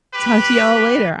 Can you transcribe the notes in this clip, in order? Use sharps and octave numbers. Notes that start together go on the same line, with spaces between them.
G4 B4